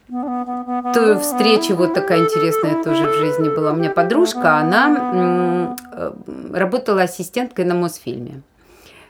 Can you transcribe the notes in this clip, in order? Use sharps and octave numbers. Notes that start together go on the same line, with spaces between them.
B3
D4
B3
B3
B3
B3
D4
B3
E4
E4
G4
A4
A4
A4
D4
E4
E4
A4
B4
A4
A4
E4
G4
G4
A3
B3